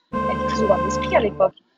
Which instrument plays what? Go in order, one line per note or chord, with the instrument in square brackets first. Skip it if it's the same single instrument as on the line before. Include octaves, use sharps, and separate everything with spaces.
[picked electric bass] D#2 G#3 A#3 [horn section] D3 [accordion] C5 [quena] C6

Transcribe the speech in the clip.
elle était très ouverte d'esprit à l'époque.